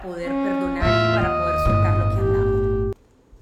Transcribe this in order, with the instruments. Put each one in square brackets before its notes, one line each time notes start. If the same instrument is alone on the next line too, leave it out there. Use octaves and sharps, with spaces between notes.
[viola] C#4
[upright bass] E2 A2 [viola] F4 E5
[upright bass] D#2 [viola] D#5
[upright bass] G1 A2
[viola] G4